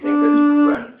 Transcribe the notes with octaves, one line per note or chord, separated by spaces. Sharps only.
D4